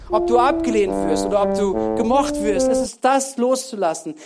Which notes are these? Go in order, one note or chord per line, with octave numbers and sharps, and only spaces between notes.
F4
E4
G2
G3
A2
D4
C4